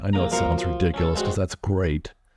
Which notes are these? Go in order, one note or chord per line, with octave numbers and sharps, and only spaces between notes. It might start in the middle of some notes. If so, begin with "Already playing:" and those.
E2 A#3 A#5
B1 F3 A#4 F5 C#6
F3
C#4 A4
G2 G#3 C4 F#4